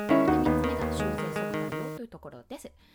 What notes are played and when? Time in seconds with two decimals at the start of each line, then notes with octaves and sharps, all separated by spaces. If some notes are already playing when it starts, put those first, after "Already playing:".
Already playing: G#3
0.09 D#3 C#4 E4
0.27 D#2 D#4 F#4
0.45 D#2 B3 D#4
0.64 D#3
0.81 D#2
1.00 G#3
1.18 D#3
1.36 G#3
1.54 D#3
1.72 D#3